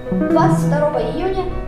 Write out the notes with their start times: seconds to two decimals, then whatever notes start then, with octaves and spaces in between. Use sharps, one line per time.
0.12 F#3
0.21 D#4
0.30 E4
0.39 D3
0.49 E3